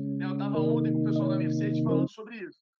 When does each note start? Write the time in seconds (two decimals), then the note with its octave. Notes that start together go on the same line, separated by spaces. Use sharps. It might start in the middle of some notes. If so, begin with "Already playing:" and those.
Already playing: C#3 G#3 C#4
0.54 C3 D#3 A#3 D#4 A#4
1.16 D#5
1.21 C#5
1.89 C#3 F3 C4 D#4 A#4